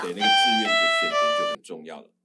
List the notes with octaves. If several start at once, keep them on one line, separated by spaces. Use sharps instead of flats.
G5
E5
D5